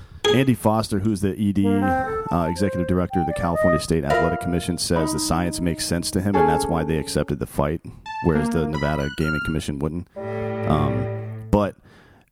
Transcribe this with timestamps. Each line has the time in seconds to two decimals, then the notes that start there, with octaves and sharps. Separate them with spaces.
0.25 G#4
1.62 A#3
1.81 C4
2.05 A4
2.26 A5
2.57 C5
3.11 G5
3.29 D5
3.53 D#5
4.10 F4 A#4 B4 D5 E5 F5
4.96 D#4 B5
6.33 C#4 G#4 A4
8.06 A5
8.35 A#3
8.74 B5
9.00 F#6
9.21 F6
10.16 A2 G3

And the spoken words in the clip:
Andy Foster, who's the ED uh, executive director of the California State Athletic Commission, says the science makes sense to him, and that's why they accepted the fight, whereas the Nevada Gaming Commission wouldn't. Um, but